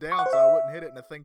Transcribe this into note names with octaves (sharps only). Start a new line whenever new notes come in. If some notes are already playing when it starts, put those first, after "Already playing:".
C#6
F#5
C5
E5